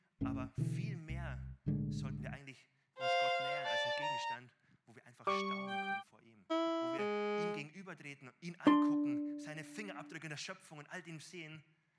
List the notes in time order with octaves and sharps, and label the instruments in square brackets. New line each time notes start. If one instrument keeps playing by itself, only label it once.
[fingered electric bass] F#1 A2 C#4
B2 D3 E3
C2
B1 A2 D3 G#3
[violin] C5 F5
D5 A5
A#5
[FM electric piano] G3 [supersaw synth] C#6 [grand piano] D6
[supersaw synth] G5
[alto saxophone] E4
G#3
[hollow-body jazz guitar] D4 C6